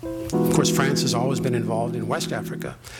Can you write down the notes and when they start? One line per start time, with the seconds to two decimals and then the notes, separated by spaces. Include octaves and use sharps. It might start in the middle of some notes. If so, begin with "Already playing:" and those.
0.03 E4 C5
0.33 E3 G#3 B3 D#4 F4 F#4